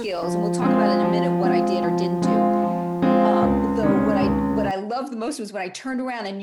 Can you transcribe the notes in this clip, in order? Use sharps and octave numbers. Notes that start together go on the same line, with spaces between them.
F3
G#3 C4 F4
F3
G#3 C4 F4
F3
G#3 C4 F4
F3
G#3 C4 F4
C#2
C3 D#3 G#3 C#4
C#2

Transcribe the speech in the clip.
skills, and we'll talk about in a minute what I did or didn't do. Um, though what I what I loved the most was when I turned around and